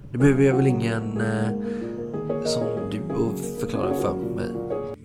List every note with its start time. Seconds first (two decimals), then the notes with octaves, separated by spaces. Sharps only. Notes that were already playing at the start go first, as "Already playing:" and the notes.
0.20 F#3 G#4
0.35 C#3
0.51 C#3 F#4
0.68 F#3
0.85 A#3
1.01 G#2
1.16 G#2 G#4
1.33 G#2
1.48 A#3
1.64 A#3
1.81 A#2
1.97 A#3
2.13 D#3 G#4
2.29 A#3 G#4 C#5
2.45 A#3 A#4 D#5
2.61 A#3 G#4 C#5
2.77 F#2 G#4
2.94 F#2
3.10 C#3 G#4
3.26 F#3
3.42 A#3
3.57 A#3
3.74 C#3 G#4
3.82 F#4 A#4
3.90 C#3 G#4 C#5
3.98 F#4 A#4
4.06 F#3
4.22 A#2
4.39 A#3
4.54 A#2
4.70 G#4 C#5